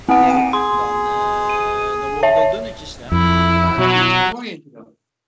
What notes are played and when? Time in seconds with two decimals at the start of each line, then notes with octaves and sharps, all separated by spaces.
0.09 B3 C4 F#5
0.53 G#4 C6
1.49 D#7
2.23 C#5 E5 A5
3.12 F2 E4
3.78 B2 F#3